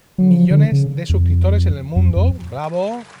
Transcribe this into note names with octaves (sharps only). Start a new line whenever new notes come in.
F#3
F3
D3
C#3
E2
F2
F2
F2